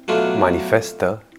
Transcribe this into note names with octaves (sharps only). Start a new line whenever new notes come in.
B2 F#3 A3 D4 F4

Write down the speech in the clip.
manifestă,